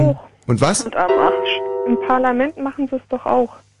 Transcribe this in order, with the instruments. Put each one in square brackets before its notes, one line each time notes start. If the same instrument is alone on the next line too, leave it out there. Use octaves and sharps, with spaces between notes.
[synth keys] F#4 G4 B4 E5 A#5